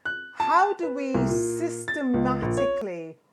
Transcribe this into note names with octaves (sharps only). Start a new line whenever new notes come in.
F#6
A5
B4
C2
A#2
A6
C#2
A#1
C#5